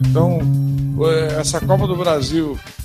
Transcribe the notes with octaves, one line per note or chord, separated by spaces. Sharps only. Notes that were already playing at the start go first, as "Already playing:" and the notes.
Already playing: C3
C#3
C#3
D#3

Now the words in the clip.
Então, é, essa Copa do Brasil,